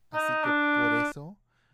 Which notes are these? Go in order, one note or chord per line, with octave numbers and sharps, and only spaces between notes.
D#4
D4